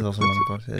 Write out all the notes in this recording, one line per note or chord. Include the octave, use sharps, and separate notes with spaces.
C#6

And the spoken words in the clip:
het was een lang proces.